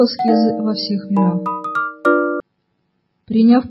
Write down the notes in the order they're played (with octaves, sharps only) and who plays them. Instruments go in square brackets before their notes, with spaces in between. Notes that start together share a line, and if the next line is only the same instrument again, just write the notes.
[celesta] F#5
D#4 A#4 D5 F5
D#4 A#4 D5 G#5 B5
B5 D#6
D#6
D6 F6
D4 F4 B4 D5 D6 F6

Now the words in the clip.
аскезы во всех мирах. Приняв